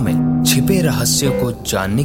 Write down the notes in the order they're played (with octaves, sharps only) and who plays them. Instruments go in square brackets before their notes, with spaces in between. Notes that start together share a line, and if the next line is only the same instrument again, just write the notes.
[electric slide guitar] D#3 [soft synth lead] B3
[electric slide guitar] G3 C5 [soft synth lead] B4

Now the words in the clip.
में छिपे रहस्यों को जानने